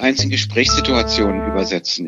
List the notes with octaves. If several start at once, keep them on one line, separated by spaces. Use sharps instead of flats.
G#2
C#2 A3 E6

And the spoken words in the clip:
eins in Gesprächssituationen übersetzen.